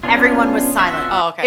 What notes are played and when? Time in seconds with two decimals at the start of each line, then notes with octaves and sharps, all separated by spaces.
0.03 B3 C#4 D4 F4
0.79 F4 F#4 E5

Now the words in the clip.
everyone was silent. Oh, okay.